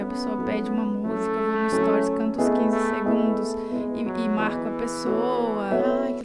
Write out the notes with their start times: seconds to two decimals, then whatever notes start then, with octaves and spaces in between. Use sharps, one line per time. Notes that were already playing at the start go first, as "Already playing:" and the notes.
Already playing: F#3 B3 C#4 E4 A4
0.38 F#3 C#4 E4 A4
1.05 F#3 A3 C#4 E4 A4
1.72 F#3 C#4 E4 A4
2.38 A3 B3 E4 G#4 D#5
2.72 A3
3.05 A3 B3 E4 G#4 D#5
3.71 G#3 B3 E4 G#4 D#5
4.05 F#3
4.38 E3 B3 E4 G#4 D#5
5.05 B3 F#4 A4 C#5 E5
5.71 B3 F#4 A4 C#5 E5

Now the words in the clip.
a pessoa pede uma música, eu vou no Stories, canto os 15 segundos e, e marco a pessoa. Ai, que